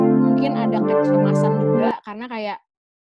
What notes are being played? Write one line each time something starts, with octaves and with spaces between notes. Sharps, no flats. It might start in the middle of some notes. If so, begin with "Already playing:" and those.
Already playing: D3 A3 C4 F4
D3 G3 D4 A4 C5
A#3 D4 G4 C5